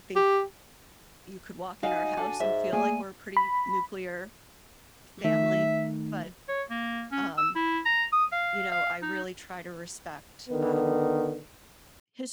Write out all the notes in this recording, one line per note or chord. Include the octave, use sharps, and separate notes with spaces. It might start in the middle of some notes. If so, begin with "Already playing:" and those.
G4
D#4 F#4 F5 G#5
D4 A4
G#2 E5
A3 A#3 G#4 D5 G#5
B5
D#3 A3 D#4 E5
C#5
A#3
C#4
E6
E4
A#5
D#6
F5
F5
D#4
D3 D#3 B3